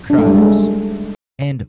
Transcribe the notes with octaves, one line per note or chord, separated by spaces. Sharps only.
D4
A3
G3
G#3